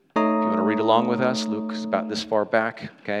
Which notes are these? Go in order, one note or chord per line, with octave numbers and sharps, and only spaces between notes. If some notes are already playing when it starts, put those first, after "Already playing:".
A3 D#4 C#5 A#5 D#6